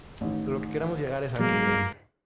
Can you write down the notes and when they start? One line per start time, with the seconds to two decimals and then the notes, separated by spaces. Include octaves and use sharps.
0.21 A1 D#3
1.39 B2 F#3 G#3 A#3